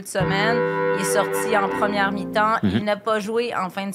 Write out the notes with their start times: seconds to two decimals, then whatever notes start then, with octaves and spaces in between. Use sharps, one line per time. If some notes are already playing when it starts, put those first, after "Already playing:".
0.20 G2 E3 B4
1.64 A#1 F3 C4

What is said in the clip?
de semaine, il est sorti en première mi-temps, il n'a pas joué en fin de